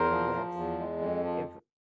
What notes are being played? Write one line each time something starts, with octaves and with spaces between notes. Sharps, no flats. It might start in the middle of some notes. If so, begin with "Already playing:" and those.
Already playing: E2 A#4 C5
F3
F3
E2
G#3
F2
F3